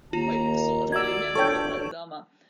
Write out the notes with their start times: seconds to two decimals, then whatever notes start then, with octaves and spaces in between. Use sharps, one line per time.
0.13 D#2 F4 A#5
0.92 F#4 D5 E6 G#6
1.35 G1 D2 A4 C#5 G5 C#6